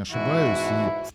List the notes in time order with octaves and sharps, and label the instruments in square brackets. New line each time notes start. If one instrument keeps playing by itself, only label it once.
[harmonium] G#2 B2 E3 [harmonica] E4 [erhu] F#4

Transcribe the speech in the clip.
ошибаюсь. И, в